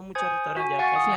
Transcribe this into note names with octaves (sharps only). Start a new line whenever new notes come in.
C5 G#5 D#6 G#6
F#4 G#5
F5 F#5 G#5 C#6 A6 C#7
G#5 D#6